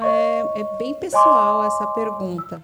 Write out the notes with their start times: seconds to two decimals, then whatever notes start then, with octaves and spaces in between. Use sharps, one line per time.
0.02 C#5 D#5 C#6
1.13 C#5 D#5 G#5 C6 D6
2.38 E6